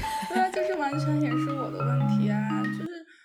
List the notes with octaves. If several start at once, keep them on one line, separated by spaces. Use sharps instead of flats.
A5
D#5
C#3
D#4
D#6
C#3
G#3
D#4
A#6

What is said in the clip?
对啊，就是完全也是我的问题啊。就是，